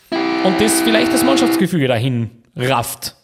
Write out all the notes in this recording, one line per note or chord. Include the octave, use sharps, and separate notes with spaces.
E4 G4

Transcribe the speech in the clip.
und das vielleicht das Mannschaftsgefüge dahin rafft.